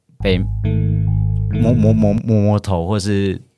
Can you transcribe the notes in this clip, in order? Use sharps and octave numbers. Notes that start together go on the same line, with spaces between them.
G#1
G#2 D#3 A3
G#1
G#2 D#3 A3